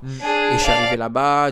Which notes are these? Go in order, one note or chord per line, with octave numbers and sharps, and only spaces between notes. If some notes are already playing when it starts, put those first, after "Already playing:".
D4 G#4
D5 F5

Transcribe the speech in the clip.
Mm. Et je suis arrivé là-bas.